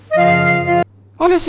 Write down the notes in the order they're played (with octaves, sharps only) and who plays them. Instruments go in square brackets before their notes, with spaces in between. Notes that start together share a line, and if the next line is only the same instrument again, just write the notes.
[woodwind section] D#5
F#2 C#3 F3 F4 F5
C#3 F3 F4 F5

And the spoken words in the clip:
Alles